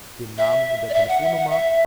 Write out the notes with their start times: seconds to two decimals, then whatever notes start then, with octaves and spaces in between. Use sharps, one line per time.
0.38 E5
0.90 D5
0.94 E5
1.08 F#5
1.23 E5
1.36 F#5
1.50 E5